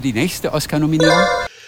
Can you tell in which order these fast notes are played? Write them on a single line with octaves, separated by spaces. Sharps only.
B4 D5 C5 F5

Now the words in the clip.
die nächste Oscar-Nominierung?